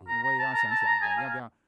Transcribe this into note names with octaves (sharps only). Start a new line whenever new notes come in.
A#5
A#5
A5
A#5
A5
A#5
G#5
F5